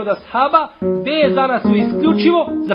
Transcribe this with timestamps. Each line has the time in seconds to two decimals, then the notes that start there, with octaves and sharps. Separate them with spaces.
0.82 F#3
1.23 F#3
1.64 G#3
1.79 A#3
1.92 F#3
2.06 G#3
2.47 D#4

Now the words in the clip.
od ashaba vezana su isključivo za